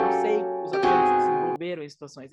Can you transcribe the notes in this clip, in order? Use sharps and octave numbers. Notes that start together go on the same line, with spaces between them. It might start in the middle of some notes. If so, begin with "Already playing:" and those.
Already playing: F#3 A#3 C#4 G4 A4
G4
B2 G#3 C4 D#4 F#4 G#4